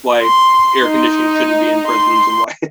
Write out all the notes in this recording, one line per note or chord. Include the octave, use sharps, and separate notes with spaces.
C6
D#4
C6